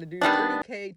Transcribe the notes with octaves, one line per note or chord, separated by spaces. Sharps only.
D#3 G3 B3 D4